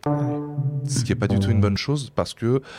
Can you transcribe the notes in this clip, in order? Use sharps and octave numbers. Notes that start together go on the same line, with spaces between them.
D3
C3
D3
C3
A#2
G2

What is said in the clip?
Ah ouais. Ce qui n'est pas du tout une bonne chose parce que